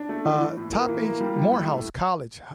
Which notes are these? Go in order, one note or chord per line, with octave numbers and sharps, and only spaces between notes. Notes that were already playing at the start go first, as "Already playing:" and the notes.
Already playing: D4
A3
E3
E3
A2
A#3
E3
A#3
G3
G3
A2
A3